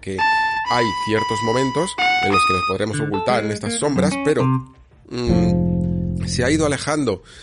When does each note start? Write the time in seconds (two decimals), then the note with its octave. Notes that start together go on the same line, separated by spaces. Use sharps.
0.19 A5
0.67 B5
1.17 B5
1.98 F#5
2.32 D#6
2.94 D3
3.14 A4
3.30 G#3
3.66 A#3
3.82 D3
3.96 F#2
4.12 C#4
4.40 C3
5.27 F1 G#2 F3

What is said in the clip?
que hay ciertos momentos en los que nos podremos ocultar en estas sombras, pero, mmm, se ha ido alejando